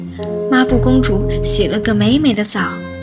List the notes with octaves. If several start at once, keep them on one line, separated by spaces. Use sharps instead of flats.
G#3
E1
G#2 B2
G#2 D#3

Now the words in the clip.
抹布公主洗了个美美的澡，